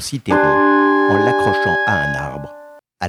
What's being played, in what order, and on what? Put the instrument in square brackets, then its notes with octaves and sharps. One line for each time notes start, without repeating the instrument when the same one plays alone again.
[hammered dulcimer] D4 C6 [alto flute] G4 [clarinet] G#5